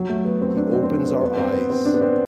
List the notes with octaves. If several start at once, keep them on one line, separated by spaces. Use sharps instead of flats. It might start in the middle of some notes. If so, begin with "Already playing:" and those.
Already playing: F#3
A3
B3
C4
D4
C4
C4
D4
B3
B3
C4
B3
C4
D4
B3
C4